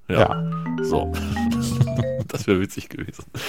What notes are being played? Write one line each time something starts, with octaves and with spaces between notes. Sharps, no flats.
A4
E3
D#6
B3
G4
E2
G#3
A#3
C3
C3
E5
C5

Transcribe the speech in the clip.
Ja. ja. So. das wäre witzig gewesen.